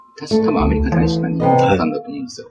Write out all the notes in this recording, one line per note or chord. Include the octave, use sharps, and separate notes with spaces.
A3
D2
E3
C3 B3 D#5